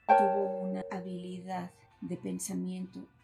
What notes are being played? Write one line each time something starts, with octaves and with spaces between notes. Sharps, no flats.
A#4 C#5 G5 A5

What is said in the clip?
tuvo una habilidad de pensamiento